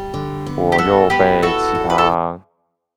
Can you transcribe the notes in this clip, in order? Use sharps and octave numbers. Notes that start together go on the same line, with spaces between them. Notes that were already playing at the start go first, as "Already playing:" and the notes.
Already playing: G3
D3
B3
G4
G3 F#4 A4
B3 G4 B4
E4 F#4 A4
E4
B4
A4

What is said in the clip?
我又被其他